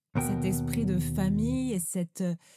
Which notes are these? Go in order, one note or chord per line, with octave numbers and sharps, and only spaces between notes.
D#2 B2 A#4 G5